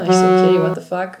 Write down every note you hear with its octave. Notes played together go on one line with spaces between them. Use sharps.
F#3